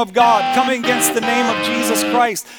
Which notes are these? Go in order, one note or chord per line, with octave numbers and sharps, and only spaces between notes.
B3 G5
D#4 G4
B4 G5
D#4 C5